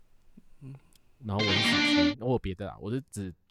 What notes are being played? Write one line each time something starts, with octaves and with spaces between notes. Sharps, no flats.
C5
D#4
G4
A#3
D4